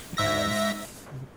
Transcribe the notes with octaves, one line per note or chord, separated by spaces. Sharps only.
G#2 E5 A#6